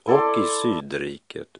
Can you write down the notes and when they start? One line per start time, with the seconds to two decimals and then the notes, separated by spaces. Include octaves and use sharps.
0.07 E4 A4 D5 C6